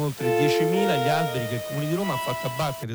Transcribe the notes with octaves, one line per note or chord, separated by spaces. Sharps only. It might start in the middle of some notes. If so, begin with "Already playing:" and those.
F4 A4
A#4 F5
D#5
E5 B5